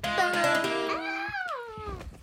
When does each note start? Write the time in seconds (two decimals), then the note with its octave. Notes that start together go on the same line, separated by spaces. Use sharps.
0.04 G#3 F4
0.34 G#3 D#4
0.44 D4
0.55 D#4
0.64 A#3 G4